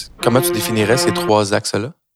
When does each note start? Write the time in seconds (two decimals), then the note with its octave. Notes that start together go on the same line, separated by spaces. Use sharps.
0.20 F3
0.85 F3